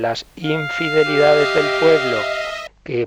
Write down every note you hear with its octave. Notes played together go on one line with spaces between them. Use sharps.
F5
G4 D#5 E5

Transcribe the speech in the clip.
las infidelidades del pueblo, que